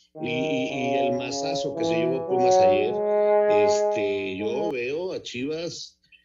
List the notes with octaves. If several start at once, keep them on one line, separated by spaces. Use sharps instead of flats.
D#3
C#3
C#3
E3
F#3
G#3
G#3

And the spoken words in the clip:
Y, y, el masazo que se llevó Pumas ayer, este, yo veo a Chivas